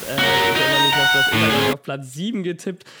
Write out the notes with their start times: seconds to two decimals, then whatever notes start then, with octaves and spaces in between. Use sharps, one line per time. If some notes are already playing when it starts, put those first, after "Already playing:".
0.19 F#4 A#4
0.56 D#4
0.72 A#5
0.93 F#5
1.33 A2
1.51 C4 G#4